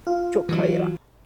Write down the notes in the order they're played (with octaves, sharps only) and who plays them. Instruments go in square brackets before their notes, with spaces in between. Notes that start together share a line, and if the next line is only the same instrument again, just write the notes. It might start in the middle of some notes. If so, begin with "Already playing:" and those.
[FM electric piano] F4
[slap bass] E3 F#3